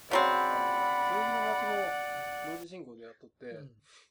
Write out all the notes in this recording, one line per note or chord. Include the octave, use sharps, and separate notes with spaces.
C#3 F#3 C4 D5 F#5 B5